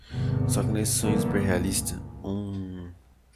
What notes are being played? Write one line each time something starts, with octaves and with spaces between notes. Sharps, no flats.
G#1 E2 C3
A#1 G2 D3 E3 A#3 B3
C#2